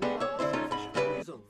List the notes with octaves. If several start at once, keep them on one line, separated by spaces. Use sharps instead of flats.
G#3 B3 D4 G4 F#5
C#5 E5
D3 C4 E4 C5
G#3 A3 C#4 D#4 F4
G#2 B5
F#2 C#3 G3 F4 B4 D5